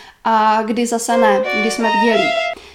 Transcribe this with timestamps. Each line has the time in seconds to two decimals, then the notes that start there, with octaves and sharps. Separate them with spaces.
1.10 C5
1.44 F#4 D5
1.81 D#5 A#5
2.10 E5 F5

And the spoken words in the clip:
a kdy zase ne, kdy jsme vdělí.